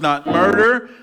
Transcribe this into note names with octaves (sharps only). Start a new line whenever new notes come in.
G2 F3 A#3 D#4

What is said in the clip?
not murder,